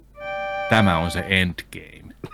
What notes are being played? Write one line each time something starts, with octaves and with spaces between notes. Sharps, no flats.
D5 G5